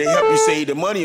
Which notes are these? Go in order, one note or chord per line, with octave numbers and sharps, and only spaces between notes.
E5
D5
A4